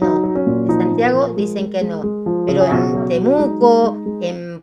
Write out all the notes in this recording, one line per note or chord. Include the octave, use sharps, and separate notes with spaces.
F#3 D#4
F#3
C#4
A#2
F3 D#4
A#2
A#4
F3
G#3
G#3
G#3
G#3
F3
C#3
G#4
B2 F#4
F#3
F#3
G#3 D#4
G#3
G#3
G#3